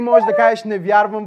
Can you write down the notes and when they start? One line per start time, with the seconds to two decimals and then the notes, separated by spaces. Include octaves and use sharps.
0.12 E5
0.21 A5
0.29 D5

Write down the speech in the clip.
можеш да кажеш, не вярвам